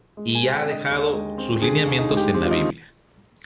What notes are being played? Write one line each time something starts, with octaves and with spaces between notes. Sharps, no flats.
G#3
G#5
C4
G5
D3
D#5
D#2
G#3
C4
D3 G#4
D#2
D#4
G#3
G4
C4 G4
F4
D#4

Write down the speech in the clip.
y ha dejado sus lineamientos en la Biblia.